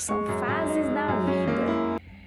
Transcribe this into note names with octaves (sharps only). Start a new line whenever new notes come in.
G#3 C#6
F#2
F#2
D#4
G#3
F#2
C#4
A#3
E4